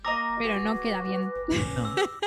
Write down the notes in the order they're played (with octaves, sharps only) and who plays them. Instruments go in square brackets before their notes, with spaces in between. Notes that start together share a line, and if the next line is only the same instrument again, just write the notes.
[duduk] A#3 [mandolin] D#5 A#5 D#6 [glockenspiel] D6 A#6
[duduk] F#4 [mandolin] G#4 [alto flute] B4
[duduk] C#4
[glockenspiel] E6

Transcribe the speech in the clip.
Pero no queda bien. No.